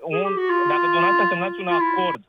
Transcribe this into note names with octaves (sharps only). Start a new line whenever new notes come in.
G#4
G4
F#4
F4
F4
E4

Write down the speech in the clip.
un... Dacă dumneavoastră semnați un acord,